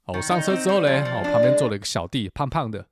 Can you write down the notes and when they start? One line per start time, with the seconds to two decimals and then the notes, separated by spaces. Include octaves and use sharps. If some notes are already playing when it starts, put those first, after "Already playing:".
0.14 D#3
0.31 D#4
0.50 C4
0.69 G3
0.87 F3
1.05 F3
1.24 D4
1.43 G#3